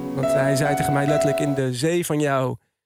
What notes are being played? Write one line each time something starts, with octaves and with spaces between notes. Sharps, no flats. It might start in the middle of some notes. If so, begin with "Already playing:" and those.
Already playing: C#3 F#3 B3
E5
F#5
E5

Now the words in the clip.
Want hij zei tegen mij letterlijk, in de zee van jouw